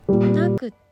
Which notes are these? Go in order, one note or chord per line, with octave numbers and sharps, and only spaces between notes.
A#2 G3